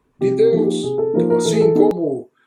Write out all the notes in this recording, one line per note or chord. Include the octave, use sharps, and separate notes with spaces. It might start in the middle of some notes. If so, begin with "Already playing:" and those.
C3 G4
G4
F3 A#3 D#4
G4
C3 G#4
A4
F3 A#3 D#4 A#4
A#4
E3 A4
G#4
A4
B3 D#4